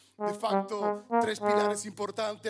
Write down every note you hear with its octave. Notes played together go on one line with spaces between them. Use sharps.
G#3
G3
G#3
A#3
G#3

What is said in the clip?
de facto, três pilares importantes.